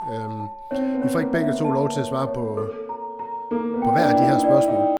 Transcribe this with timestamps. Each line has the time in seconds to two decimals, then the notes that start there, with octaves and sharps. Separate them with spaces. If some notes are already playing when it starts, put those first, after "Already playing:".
Already playing: A5
0.09 C#5
0.40 A5
0.71 C4 C#5
0.94 B3
1.02 C#5
1.17 A#3
1.34 E5
1.41 B3
1.64 A#3 A5
1.96 C#5
2.27 C#5
2.57 A4
2.89 A#5
3.19 A#5
3.51 A#3 A4
3.74 B3
3.82 G5
3.98 D4
4.13 E4 G5
4.21 D#4
4.44 E4 D5
4.68 D#4
4.76 G5